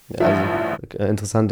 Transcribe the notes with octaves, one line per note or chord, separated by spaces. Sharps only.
A1 G2 F3 E5